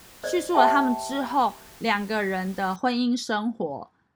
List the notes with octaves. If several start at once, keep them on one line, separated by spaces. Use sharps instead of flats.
C5 D5 D#5
G4 C5 E5 G5 A5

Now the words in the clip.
叙述了他们之后两个人的婚姻生活，